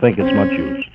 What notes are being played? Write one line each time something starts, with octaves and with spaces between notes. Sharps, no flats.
C4 C#4